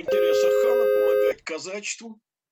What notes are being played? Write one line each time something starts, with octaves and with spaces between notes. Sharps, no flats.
G#4 C5